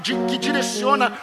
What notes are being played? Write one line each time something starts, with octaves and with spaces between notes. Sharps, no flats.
F#3 A#3
F#3 A#3
G#3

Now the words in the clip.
de, que direciona